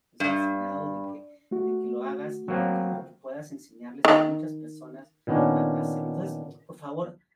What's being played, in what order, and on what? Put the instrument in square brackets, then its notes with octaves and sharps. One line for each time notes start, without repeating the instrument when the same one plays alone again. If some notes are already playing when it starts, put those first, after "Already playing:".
[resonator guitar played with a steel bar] G2
[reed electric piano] A3 F#4
[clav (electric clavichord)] F#3 A#3 C4
[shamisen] D#3
[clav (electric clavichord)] A#2 D#3 B3 C#4 D4